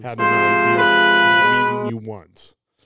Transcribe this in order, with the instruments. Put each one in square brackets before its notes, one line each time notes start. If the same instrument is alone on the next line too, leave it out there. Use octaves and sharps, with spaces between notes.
[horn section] C3 F3 G#3 C5
B4
B2 G#3